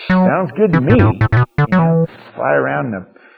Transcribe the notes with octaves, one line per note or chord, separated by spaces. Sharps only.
F#3
E3
A2
G2
A2
A2
A2
B2
D3
F#3
E3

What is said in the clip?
sounds good to me. You know, fly around in a